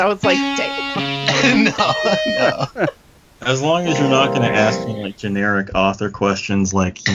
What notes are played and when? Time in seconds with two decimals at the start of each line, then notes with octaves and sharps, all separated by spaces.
0.24 C#4
0.97 C#3
1.79 D#5
3.86 E3 G3 A#3 C4